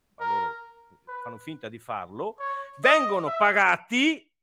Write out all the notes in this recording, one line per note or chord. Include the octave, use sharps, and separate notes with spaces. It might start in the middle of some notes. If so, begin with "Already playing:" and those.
A#4
B4
C#5
D#5
E5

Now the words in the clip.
ma loro fanno finta di farlo, vengono pagati